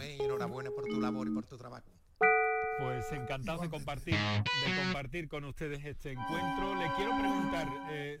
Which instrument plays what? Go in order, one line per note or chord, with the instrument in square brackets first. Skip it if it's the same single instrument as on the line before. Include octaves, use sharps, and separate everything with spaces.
[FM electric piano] G#4
[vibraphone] A3 D#4
[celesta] A4 F#5 D#6 F#6 B6 D7
[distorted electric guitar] G#2
B4
F#3
[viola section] C#4 G5 [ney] B5